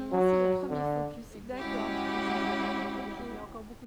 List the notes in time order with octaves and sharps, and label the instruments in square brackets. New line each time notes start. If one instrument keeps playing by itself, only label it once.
[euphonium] F#3
D3
[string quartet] G#3 C#4 E4 F#4 G4